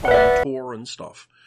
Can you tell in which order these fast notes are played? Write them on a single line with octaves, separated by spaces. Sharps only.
F#5 B4 E5 D5